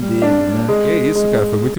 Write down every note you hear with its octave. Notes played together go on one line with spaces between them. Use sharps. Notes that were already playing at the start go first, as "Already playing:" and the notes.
Already playing: G3
D4
G#3
G#3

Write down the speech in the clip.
dele, né? Que isso, cara, foi muito